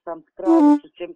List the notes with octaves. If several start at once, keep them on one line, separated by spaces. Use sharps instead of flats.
E4
D4